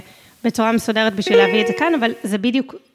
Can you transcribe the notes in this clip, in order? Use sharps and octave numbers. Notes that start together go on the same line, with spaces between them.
F#4
A#4
F#4